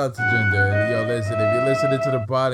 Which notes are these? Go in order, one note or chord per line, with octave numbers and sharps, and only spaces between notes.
F#5
D#5
E5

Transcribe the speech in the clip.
out to Jinder. Yo, listen, if you're listening to the pod